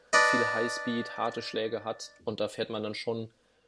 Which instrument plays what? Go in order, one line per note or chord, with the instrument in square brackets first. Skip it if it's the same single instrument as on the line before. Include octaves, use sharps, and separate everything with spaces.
[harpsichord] D4 B4 D#5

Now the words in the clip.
viel Highspeed, harte Schläge hat und da fährt man dann schon